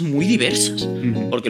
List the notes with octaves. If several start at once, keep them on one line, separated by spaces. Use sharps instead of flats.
A#2 G#3 D#4 G#4
A#2 G#3 D#4 G#4
A#2 F#3 C#4 F#4 A#4
A#2 F#3 C#4 F#4 A#4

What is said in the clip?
muy diversas. Porque